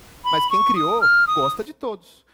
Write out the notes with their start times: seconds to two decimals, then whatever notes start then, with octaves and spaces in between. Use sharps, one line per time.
0.24 B5
0.49 C#6
0.75 D#6
1.01 F6
1.27 D#6